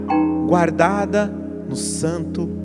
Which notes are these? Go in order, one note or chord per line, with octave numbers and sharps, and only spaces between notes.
D#4 B4 G5 A#5 C6 C#6
F4